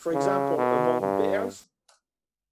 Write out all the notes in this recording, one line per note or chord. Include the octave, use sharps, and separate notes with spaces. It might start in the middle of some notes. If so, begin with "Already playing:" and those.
C#3
B2
G2